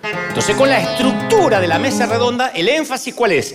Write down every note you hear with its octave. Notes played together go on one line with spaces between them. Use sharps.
G#3
D2 F3
G#3
F3
C3
A3
D2
D2 B3
G#3
C3
D2
G#2
D4
G#3
G#2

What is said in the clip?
Entonces, con la estructura de la mesa redonda, el énfasis cuál es?